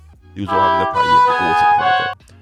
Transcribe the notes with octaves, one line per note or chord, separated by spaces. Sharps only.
E4 G4
B4
B3 G#4 G#5 D#6
C5 C#5 F#5